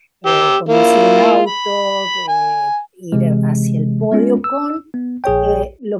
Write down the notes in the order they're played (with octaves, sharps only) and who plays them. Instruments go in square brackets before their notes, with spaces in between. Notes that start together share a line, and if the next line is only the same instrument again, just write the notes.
[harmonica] G4 E6
A#3 E4 F4
B5
G#5
[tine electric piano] C3 E3 G#3
G#3 B3 C#4 F4
E6
B3
A#1 G#4 C#5 G5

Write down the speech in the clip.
eh, o conducir un auto, ir hacia el podio con eh, lo